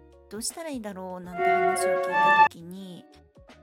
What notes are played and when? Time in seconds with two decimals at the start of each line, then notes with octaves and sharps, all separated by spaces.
1.35 F#4 F5
1.75 C#5
2.11 D5 A5